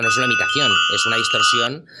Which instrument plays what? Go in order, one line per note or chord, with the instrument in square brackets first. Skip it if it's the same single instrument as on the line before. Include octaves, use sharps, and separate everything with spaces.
[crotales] D#6 F#6 E7
G7
F#7
D6 F6 F7
F7
D#6 F#6 F#7